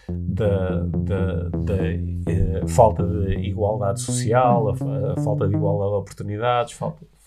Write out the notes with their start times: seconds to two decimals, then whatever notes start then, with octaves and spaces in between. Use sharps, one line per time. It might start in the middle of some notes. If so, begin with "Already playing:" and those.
0.09 F2
0.45 F2
0.69 F2
0.94 F2
1.18 F2
1.54 E2
1.80 E2
1.91 F2
2.27 E2
2.62 E2
2.99 F2
3.36 F#2
3.71 B2
4.08 B2
4.44 C3
4.81 C#3
5.17 D3
5.54 D#3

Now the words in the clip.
da, da, da falta de igualdade social, uhum. a, a, falta de igualdade de oportunidades, falta,